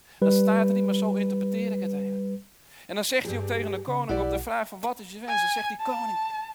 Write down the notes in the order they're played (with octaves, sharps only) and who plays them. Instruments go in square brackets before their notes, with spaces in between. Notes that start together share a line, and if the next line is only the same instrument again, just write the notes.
[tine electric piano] G3 B4
[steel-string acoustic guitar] G2 G4 G#4
[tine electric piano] C#3
[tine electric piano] B1 F#5 [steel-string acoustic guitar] E4 G4 D5
[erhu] G#5
A5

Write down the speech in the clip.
Dat staat er niet, maar zo interpreteer ik het even. En dan zegt hij ook tegen de koning op de vraag van wat is je wens? Dan zegt die koning,